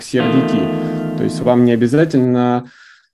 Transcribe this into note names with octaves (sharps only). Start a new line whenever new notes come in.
E2 D#3 A3 F4